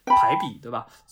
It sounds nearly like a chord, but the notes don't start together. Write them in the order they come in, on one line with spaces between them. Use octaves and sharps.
G5 B5 A5